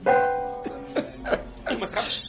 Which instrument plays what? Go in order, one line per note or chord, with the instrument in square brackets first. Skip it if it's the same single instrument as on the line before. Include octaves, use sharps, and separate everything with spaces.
[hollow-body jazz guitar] B4 C5 F#5 G5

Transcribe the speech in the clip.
ما تخافش.